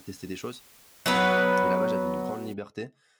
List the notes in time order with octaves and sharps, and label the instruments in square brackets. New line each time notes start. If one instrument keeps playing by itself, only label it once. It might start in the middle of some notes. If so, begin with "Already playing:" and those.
[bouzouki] F#3 B3 B4